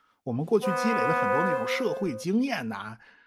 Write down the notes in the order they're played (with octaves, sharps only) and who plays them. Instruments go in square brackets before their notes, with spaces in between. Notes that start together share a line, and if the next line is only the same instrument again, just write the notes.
[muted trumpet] B3 [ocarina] C5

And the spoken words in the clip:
我们过去积累的很多那种社会经验呐，